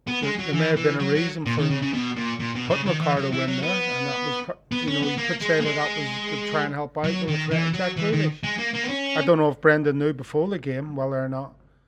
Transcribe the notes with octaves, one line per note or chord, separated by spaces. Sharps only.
B3
G#3
F#3
E3
E3
F#3
F#3
A#2
D#3
C#3
C#3
B2
A#2
A#2
B2
C#3
D#3
E3
F#3
E3
F#3
B3
B3
C#4
B3
A#3
G#3
A#3
G#3
F#3
D#3
E3
F#3
E3
D#3
G#3
A#3
A#3
B3
C#4